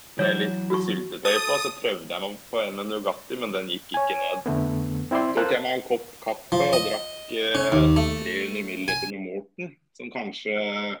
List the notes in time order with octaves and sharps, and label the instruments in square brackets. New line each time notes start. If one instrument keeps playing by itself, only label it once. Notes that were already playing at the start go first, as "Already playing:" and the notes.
[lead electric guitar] E3 F#3 [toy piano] C#5
[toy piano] F#4 C#6
[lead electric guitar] A4 [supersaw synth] D#6
[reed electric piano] C#5 G#5
F2 D3 A3 B3
C4 E4 C5 D5 C6
A4 A#4 C5 F5 F#6
[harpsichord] F3
D#5
C#4
D#2
A3
G#5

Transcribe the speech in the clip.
med litt syltetøy på. Så prøvde jeg meg på en med Nugatti, men den gikk ikke ned. tok jeg meg en kopp kaffe og drakk 300 ml med Morten, som kanskje